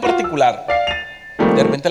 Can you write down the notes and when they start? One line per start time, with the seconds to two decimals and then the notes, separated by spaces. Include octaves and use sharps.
0.03 F4 F#4
0.24 E6
0.68 D5 F5 C7
0.87 A6 D#7 F7
1.39 D#3 F3 G3 A3 A#3 C4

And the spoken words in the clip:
particular. De repente